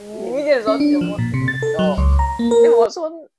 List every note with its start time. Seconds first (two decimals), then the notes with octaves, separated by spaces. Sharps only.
0.67 C#4
0.80 D4
1.01 F3
1.18 A#2
1.34 C3
1.48 A6
1.62 A4
1.79 F#3
1.98 C#2
2.19 A#5
2.39 A#3
2.51 A#4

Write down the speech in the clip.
見てるぞって思ってるんだけど、でもそん、